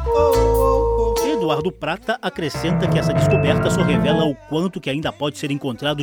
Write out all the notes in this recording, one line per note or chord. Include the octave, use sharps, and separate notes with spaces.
A#4 A#5
C2
E3
D#1
E5
G1
E7
A#1
F6
C5
A3
G#5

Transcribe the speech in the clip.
Oh, oh, oh. Eduardo Prata acrescenta que essa descoberta só revela o quanto que ainda pode ser encontrado